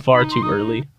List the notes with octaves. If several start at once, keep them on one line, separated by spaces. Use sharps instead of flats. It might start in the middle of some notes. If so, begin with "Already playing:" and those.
D#4 B5
C6
D#4 D#6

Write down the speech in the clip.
far too early